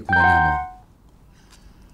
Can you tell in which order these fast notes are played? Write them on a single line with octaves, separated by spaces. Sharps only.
G5 G6 A#5 C6 F#5